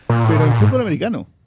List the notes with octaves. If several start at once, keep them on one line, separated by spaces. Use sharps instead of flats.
A#2
A2
B2
A#2
G#2